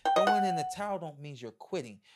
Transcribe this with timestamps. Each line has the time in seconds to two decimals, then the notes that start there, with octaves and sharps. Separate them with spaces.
0.05 G5
0.16 D#5
0.27 F#5